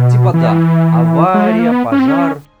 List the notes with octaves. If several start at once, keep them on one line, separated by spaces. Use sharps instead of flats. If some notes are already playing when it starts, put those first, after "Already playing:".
Already playing: B2
E3
G#3
A3
A#3
B3
C#4
C4
C#4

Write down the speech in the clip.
Типа да, авария, пожар,